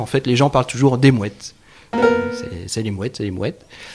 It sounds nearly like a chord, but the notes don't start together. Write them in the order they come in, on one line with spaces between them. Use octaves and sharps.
A#3 B3 A#4